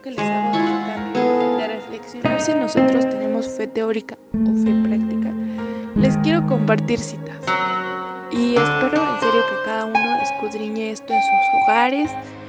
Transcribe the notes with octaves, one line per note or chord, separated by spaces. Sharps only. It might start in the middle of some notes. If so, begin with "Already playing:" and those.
G#3
E4 F4 B5 C#6
F#5
B3 G#4 A4
F5
D#4
C4
A3
D#3 G#3
F#3
D3
D4
C5
G#5
G5